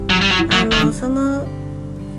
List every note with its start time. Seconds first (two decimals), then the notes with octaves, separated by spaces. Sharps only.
0.10 F#3
0.22 G3
0.31 F#3
0.52 F#3
0.72 D#3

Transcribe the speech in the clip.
そう。あのその